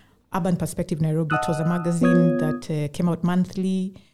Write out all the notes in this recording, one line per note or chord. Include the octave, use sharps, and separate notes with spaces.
D#5 F#5 A5 D#6 E6 F#6
B3 F4 C#5 D#6 G#6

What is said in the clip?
Urban Perspective Nairobi. It was a magazine that uh, came out monthly